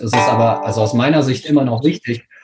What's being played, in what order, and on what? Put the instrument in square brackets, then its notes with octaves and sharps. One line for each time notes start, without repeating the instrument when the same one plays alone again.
[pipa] D3 G3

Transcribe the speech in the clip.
Es ist aber, also aus meiner Sicht immer noch wichtig,